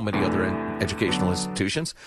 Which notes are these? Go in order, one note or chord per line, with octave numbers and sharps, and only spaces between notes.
E2 C3 E3 A3 D4
D3 F#3 B3 D4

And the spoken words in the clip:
many other en- educational institutions.